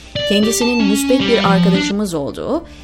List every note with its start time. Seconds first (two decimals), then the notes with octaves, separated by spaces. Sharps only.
0.16 D5
0.43 G4
0.61 A5
0.80 C#4
1.20 G3
1.45 F3
1.75 D4